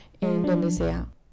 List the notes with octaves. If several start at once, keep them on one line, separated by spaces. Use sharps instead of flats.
G#3
F3 F#3 D4
A#1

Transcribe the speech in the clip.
en donde sea,